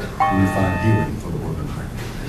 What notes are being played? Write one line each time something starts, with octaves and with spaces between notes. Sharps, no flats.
D#5 G5 A5 C#6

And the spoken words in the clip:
you find healing for the broken heart.